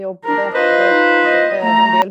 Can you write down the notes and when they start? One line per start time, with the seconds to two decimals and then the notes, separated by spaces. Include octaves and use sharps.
0.24 D4 A#4
0.54 F4 B4 C5 D#5
0.89 D#4
1.25 D#5
1.61 A3 A#5